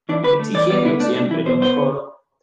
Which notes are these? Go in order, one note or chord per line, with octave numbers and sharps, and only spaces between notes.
E3 D4
D3 B4
A3
E3 D5
B3 D5
D3 E4
A3 D4
C3 D4
E3 E4
B2 C5
B3 C5
D3